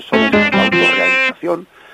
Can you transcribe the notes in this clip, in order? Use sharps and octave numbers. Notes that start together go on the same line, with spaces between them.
A3 C#4
G#3 D4
G3 C4
F3 C4